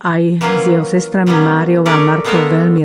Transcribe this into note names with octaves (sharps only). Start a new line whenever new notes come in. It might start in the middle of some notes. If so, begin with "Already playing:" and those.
E3 F#3 A#3 C#4 F4
C3 F#3 G3 A#3 B3 C#4
A3 C#4 A#4 D5
G#3 A3 B3 F4 A4 A#4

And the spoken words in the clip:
aj s jeho sestrami Máriou a Martou veľmi